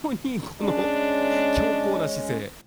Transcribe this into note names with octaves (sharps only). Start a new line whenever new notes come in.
G#3 C#4 D4